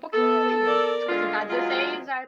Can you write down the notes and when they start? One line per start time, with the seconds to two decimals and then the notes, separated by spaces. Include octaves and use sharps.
0.14 B3 A4
0.62 A#4 D5
1.09 D3 G#3 F4
1.50 E2 F#3 F4